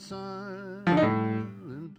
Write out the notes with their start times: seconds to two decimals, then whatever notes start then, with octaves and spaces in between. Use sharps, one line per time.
0.87 F3
0.92 D3
0.97 D#4
1.02 A2